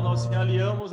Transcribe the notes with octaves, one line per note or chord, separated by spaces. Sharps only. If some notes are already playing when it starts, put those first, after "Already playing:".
Already playing: A#2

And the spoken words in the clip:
nós realinhamos